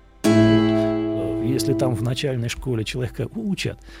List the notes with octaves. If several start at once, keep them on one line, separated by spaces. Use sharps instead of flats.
A2 E4 G#4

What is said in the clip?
Да, вот э, если там в начальной школе человека учат,